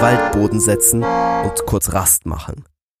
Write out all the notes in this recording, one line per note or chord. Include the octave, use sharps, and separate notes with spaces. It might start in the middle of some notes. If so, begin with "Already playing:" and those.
Already playing: C#3 G3 A#3 D4 F4
A4
G4
F4
A#4
F3 A#3 C#4